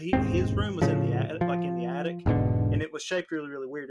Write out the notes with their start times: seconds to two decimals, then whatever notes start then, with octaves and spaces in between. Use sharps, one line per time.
0.13 E1 D#2 G#2 C4
0.82 A2 C#3 F3
1.41 F3
2.26 E1 G#2 B2 D3